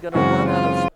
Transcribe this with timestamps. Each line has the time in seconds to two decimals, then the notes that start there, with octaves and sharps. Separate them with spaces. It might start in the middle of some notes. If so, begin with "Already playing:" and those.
0.14 F#2 C#3 E3 G#3 C4 F#4
0.47 F4